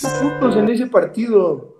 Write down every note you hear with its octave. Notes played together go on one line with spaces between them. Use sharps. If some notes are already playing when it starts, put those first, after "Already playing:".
D3 C5
B4
C5
G3 D4 F4 B4